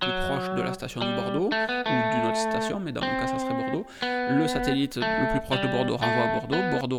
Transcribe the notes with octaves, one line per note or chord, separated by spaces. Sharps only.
F#3
G3
A3
B3
A3
C4
B3
A3
G3
A3
B3